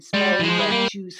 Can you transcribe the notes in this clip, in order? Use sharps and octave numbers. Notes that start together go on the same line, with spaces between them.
G3 G#3
E3
F3 G#3
G3
A#3